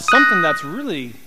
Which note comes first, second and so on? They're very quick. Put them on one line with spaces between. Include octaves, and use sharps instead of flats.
D#6 F#6 A#6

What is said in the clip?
something that's really